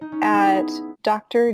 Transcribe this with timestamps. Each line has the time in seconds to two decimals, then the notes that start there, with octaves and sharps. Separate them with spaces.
0.01 D#4
0.12 C#4
0.23 G#4
0.34 B3
0.44 E4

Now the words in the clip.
at Dr.